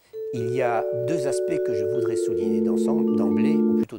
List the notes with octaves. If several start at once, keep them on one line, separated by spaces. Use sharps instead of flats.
A4
F#4
D5
D5
F#4
F#4
F#4
A4
F4
A#4
A3
F4
A3
D4
A3
F4